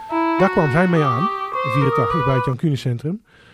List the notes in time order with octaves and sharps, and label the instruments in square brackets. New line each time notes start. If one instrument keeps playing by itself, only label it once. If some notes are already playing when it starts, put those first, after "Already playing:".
Already playing: [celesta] A5
[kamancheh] E4 [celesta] A#5
[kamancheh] F#4 [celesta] C#6
[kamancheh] G4 [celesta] D#6
[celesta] D6
C#6
D6
[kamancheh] C5 [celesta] C#6
[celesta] D6
[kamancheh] A#4
[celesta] D#6
[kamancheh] B4 [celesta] D6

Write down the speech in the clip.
Daar kwam zij mee aan in 84 bij het Jan Kunis Centrum.